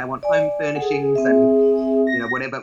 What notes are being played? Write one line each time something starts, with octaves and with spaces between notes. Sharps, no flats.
D5 G#5
G#4 A4 F#5
C4 E5
A#6